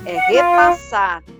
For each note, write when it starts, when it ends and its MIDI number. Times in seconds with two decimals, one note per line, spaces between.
0.15 0.29 78
0.33 0.70 65